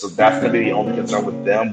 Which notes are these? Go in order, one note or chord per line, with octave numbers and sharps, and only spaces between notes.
C#3 C#4 D#4
D#4
F3 C4 D4
C#3 B3 C#4
F3 A#3 C4
C#3 A#3 C4
C#3